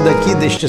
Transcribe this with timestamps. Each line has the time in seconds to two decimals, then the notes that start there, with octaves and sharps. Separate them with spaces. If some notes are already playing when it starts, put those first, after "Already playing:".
Already playing: G#2 E3 G#3 G#4 B4
0.09 A#4
0.26 G#2 F#3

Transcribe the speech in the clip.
daqui deste